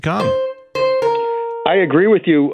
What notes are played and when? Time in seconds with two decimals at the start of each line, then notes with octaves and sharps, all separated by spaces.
0.20 C5
0.75 C5
1.02 A#4